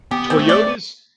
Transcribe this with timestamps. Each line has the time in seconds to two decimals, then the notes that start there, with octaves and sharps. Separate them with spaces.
0.11 B3 G4
0.30 C4
0.39 A3
0.49 D5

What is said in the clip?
Toyotas,